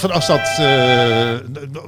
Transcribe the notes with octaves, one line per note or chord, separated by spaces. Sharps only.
E5 G5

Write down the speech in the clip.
van afstand, eh,